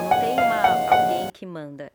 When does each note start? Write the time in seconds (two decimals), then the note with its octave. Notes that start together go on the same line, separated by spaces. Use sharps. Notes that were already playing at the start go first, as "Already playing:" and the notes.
Already playing: G#5
0.11 F#5
0.38 F5
0.64 F#5
0.92 F#5